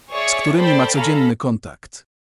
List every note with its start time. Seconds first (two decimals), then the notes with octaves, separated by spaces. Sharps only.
0.11 G#4 C#5 D5 E5 C#6
0.57 A4 C5 D5 G5 A5 B5
0.96 C#4 A4 F5 A#5 B5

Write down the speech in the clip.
z którymi ma codzienny kontakt.